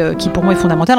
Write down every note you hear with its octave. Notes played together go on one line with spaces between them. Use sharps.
E3 G3 C4 E4
F4